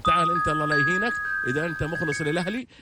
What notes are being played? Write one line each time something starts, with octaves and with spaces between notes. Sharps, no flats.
D#6
G#6
G#6
G6
G#6
C#7